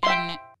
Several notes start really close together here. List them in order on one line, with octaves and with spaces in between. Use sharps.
C6 E5 G5